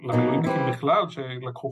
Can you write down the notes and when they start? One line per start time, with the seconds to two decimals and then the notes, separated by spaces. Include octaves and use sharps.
0.12 B2 F#3 A#3 D#4
0.44 E3 G3 C4 E4